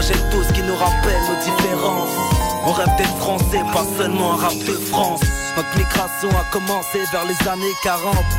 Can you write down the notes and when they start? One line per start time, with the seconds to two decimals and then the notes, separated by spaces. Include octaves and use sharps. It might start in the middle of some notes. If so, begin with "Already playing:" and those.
Already playing: A#2 A#3 D#4
0.11 G3
0.35 A#2
0.57 A#3
0.80 D3 A5
1.03 B3
1.15 A#5
1.27 E4
1.48 F#3 B5
1.72 D3
1.95 B3
2.17 F#2 A#5
2.40 F3 A5
2.63 F#2 G#5
2.87 C#3 G5
3.09 F#2
3.33 F3
3.56 G#2 G#5
3.79 G3
4.01 G#2
4.24 D#3
4.48 G#2
4.70 G3
4.93 C#3 G#5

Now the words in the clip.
jette tout ce qui nous rappelle nos différences on rêve d'être français, pas seulement un rap de France. Notre migration a commencé vers les années 40.